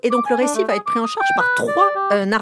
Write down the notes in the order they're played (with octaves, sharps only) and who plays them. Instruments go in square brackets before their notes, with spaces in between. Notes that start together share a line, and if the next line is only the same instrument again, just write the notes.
[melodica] D6
G#5
D4
A3
G#4
D6
D#6
G5
B4
D5
G4